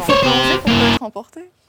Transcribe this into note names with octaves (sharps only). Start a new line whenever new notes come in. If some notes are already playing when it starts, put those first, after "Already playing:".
C5 C#5
G4 C5
A#3 E4